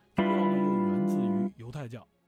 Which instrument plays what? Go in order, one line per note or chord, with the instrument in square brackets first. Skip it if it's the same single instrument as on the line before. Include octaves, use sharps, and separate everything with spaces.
[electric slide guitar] G3 D4 E4 F4 B4